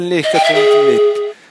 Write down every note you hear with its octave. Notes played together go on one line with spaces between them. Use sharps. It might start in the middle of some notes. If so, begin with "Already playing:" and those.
D#5
G5
E5
G#4